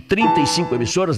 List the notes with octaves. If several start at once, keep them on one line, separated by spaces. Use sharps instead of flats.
E3 A5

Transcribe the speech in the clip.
35 emissoras,